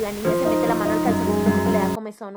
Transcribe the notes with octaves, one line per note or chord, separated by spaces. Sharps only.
F3
D#4
F3
D#4
F#2
G#3
F#2
F#2